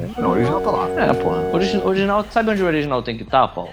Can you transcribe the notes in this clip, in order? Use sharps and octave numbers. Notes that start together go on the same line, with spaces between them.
F#2 F#5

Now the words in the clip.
Não, o original tá lá. É, porra. Origi- original, sabe onde o original tem que estar, Paulo?